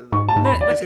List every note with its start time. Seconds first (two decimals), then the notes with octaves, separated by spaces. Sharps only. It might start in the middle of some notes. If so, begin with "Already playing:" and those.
0.12 G#2 C#6
0.29 A5
0.36 G#2
0.45 B5
0.53 E2
0.61 D5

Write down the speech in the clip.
Ναι, γιατί εντάξει.